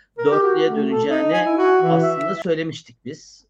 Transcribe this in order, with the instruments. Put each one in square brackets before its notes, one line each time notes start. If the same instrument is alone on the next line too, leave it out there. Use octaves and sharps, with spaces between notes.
[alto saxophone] A#4
G4
F#4
A3
A4
D#4
G#5
E4
F#4
E3
E5